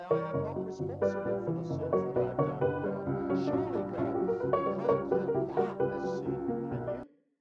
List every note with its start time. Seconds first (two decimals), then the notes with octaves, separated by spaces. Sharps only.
0.11 E3 A#4 C#5
0.34 F#1
0.56 F#3
0.79 G1
1.01 G3 B4 D5
1.25 A#1
1.47 E3
1.70 F#1
1.83 B4
1.93 F#3 A#4 C#5
2.16 B1 B4 D5
2.38 D3 A#4 C#5
2.61 F#1 G4 B4
2.84 G3
3.06 C#2
3.29 F#3 C#4
3.47 D4
3.52 A#1 C#4
3.75 G3 D4
3.98 A#1 C#4 E4
4.15 G4
4.20 F#3
4.28 A#4
4.40 C#2 B4
4.53 C#5
4.66 G3 B4 D5
4.84 B4
4.89 C#2 A#4 C#5
5.11 F#3 G4 B4
5.28 A#4
5.34 C#2 E4 G4
5.57 G3 F#4 A#4
5.80 C#2 G4 B4
6.03 F#3
6.25 C#2
6.48 A#3
6.71 B1
6.87 D5